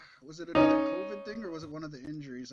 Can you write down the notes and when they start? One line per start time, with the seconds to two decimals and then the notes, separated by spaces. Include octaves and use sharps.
0.55 C#4 D#4